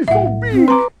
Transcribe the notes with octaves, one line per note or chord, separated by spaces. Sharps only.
B1 A2 E5 F#5
C4
B4 A#5 C6 D6